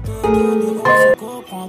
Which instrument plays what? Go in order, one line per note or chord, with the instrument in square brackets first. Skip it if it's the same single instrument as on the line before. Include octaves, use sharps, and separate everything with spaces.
[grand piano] A3 A#4 [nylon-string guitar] G#4
[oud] D2 D#3 C5 [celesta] D#5 A6 [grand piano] C6